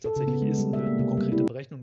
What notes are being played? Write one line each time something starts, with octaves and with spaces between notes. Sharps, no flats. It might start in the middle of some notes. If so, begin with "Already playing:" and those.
A4
C#3
B3
G#3
G3
E5
A#3
C3
G3
E4